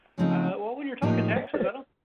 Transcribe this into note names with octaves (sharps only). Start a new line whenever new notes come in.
C#3 F3 A3 C4 D#4
A2 F3 A#3 D#4 G4